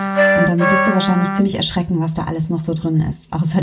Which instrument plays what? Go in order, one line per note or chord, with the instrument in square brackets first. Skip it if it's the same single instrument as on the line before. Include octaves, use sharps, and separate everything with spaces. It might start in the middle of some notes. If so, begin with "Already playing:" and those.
Already playing: [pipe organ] G3
[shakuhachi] D5
[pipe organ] G3 [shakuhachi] C#5